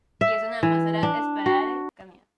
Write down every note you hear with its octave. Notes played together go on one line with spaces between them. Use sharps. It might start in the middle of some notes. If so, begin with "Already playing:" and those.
E5
E3
D4
F#4